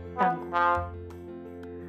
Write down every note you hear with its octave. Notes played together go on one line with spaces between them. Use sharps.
B3
F3